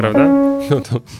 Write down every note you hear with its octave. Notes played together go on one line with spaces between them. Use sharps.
C#4 C#5